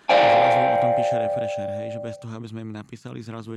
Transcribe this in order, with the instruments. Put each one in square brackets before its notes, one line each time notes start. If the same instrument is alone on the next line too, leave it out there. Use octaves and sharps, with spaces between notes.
[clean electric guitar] C5 D5 F5 G5 G#5